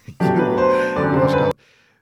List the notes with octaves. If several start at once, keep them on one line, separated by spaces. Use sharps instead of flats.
B2 F#3 A3 D4 G4
B4
C5
F#2 D3 G3 D5
C5
B4